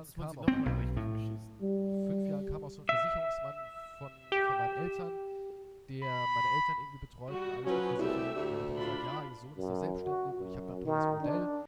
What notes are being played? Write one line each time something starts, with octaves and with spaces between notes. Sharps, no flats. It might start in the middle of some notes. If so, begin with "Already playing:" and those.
C4
B1
A2
G3
E5
G4
B5
G3 F#4
F3 F#3 C#4 B4
C2 A3 G4 E5
D2
D4 F4 B5
F#2
F#4
F#2
D#3
D4